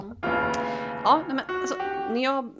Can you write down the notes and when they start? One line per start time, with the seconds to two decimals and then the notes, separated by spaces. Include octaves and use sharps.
0.23 F1 D#2 C#3 E3 F4
1.49 F#4
1.80 G4